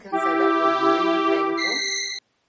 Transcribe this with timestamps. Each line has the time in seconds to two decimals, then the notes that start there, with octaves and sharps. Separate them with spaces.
0.12 E4 G4 D6
1.57 B6 C7